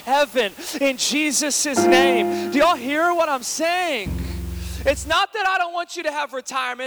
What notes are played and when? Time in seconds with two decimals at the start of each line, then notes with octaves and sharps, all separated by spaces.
1.76 G#2 F4
4.06 C2 F2